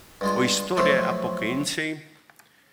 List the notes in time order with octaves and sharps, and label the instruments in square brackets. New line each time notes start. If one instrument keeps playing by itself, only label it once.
[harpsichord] G2 G#3 F4
F3 F#3 A3 B4 C5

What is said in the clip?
o istorie a pocăinței